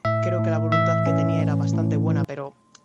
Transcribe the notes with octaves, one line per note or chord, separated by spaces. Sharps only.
A2 E5
A2
E3 E5
E3 C#4
A2
A2
E3